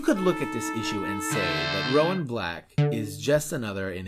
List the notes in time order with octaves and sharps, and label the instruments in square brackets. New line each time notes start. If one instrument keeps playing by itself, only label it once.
[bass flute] D#4 [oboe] A4
[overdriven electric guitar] D3 E5 [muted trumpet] C5
[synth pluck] D3